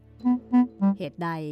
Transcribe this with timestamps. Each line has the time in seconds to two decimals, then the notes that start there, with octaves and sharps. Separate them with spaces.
0.25 B3
0.52 B3
0.81 G3